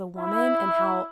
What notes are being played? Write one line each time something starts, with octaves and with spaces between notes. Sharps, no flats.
E4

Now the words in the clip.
a woman and how